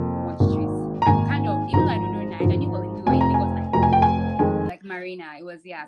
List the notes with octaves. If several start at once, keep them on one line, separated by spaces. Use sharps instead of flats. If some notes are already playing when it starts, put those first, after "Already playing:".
Already playing: F2 C3 F3 A#3
G#1 G#2 D#3 A#3
A#5
G#1 G#2 D#3 A#3 G#5
G#1 G#2 F3 A#5
G#1 G#2 F3
F1 F2 C3 F3 G#5
A#5
G#5
F1 F2 C3 F3 A#5
G#5
G5
G#5
F2 D#3 G#3 G#5